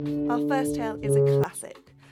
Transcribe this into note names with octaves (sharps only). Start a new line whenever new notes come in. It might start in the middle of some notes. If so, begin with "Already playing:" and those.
Already playing: D3
C#3